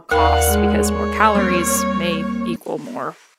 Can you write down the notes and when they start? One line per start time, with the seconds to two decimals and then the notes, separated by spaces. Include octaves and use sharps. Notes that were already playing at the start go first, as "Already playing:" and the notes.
0.11 D#2 A#4 D5 F5 F#5 B5
0.51 G#3
0.83 C#5
1.35 G3 A#3 C4 C6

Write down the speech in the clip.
costs because more calories may equal more